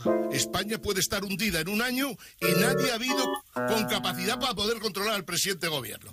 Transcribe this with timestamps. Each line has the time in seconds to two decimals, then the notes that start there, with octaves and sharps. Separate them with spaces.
0.05 A3 E4 F4 C5 D#5
2.43 D3 F#3 F#4 A4 A#4 D5
3.09 C#4 F#4 G4 D5 B5 C#6
3.56 B2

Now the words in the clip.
España puede estar hundida en un año y nadie ha habido con capacidad para poder controlar al presidente de gobierno.